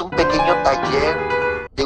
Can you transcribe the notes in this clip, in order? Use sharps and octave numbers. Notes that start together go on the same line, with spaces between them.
D2 D3 F3 B4
C5
D5
G#5
B4
F4
D#2 D#3 G4
G#4
B4
G#4
B4
B4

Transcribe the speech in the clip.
un pequeño taller de